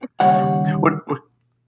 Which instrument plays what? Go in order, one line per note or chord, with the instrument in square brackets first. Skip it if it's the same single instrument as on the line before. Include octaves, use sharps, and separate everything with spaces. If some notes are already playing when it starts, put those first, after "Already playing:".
[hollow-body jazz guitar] D#2 C#3 G3 C#5 F#5